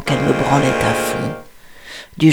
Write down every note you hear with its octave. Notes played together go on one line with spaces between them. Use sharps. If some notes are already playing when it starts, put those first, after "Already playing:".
D2 A#2 D#3 A#3 G#4 C5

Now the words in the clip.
qu'elle me branlait à fond. Du